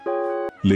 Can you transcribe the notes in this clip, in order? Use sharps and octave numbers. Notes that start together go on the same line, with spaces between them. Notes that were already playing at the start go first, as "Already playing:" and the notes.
F4 G#4 C#5 G5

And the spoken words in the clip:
Le